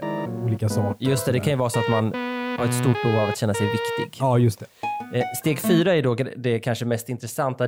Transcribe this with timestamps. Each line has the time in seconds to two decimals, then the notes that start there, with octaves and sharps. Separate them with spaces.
0.02 D#3 G#3 E4 D5 A#5
0.25 A#2 F#3
0.70 G#2 G#3 A#3 B3 B4
1.06 B4 C5 E5
1.29 G2 G#3
1.74 A#4
2.14 B3
2.58 B2
2.95 G#4
3.54 A#4
4.83 G#5
5.00 B3
5.21 F#5
5.44 F3
5.64 A3